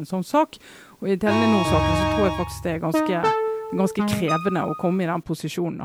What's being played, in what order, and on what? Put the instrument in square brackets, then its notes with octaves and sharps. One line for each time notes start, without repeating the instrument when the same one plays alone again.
[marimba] G#2 G6 [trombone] E4 [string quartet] G#5 A#5 C#6
[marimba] D2 G2 C#3 [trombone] D#4
[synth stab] D#4
A4
G#3
D#6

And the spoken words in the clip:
en sånn sak. Og I Telenor-saken så tror jeg faktisk det er ganske, det er ganske krevende å komme i den posisjonen.